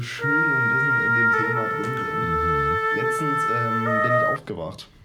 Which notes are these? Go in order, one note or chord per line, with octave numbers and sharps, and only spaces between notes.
A#4
A4
A#4
A4
A4
D#5
D#5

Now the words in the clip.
schön so ein bisschen in dem Thema drin sind, letztens ähm, bin ich aufgewacht.